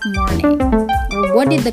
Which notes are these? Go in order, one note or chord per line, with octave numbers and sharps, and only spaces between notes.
G6
D6
E2
D4
C4
A3
G5
D6
C#5
C#3